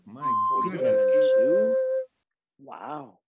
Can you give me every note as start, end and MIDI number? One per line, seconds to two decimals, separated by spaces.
0.22 0.65 84
0.79 1.99 72